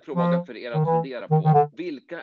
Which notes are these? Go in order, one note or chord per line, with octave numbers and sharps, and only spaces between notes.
F3
D#3
E3
D#3
D#3
D3